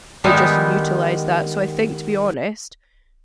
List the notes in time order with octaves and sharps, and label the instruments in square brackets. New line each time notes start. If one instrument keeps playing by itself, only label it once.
[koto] D#3 G3 G#3 B3 D#4 E4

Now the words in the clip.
they just utilized that. So I think, to be honest,